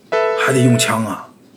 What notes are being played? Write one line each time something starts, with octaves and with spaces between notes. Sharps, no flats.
A4 B4 E5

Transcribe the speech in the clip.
还得用枪啊，